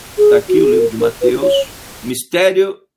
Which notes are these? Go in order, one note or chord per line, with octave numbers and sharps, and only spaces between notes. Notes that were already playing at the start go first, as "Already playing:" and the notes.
G#4
F#4
G4
G#4
A4
A#4
A#4
B4
C#5